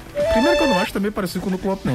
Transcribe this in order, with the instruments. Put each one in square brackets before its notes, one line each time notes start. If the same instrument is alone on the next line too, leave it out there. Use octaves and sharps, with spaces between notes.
[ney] D5
[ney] E5 [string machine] A5
[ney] D5
C#5